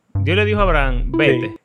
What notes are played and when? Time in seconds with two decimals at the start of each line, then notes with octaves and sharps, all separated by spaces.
0.15 G2
0.59 D#1
1.14 E4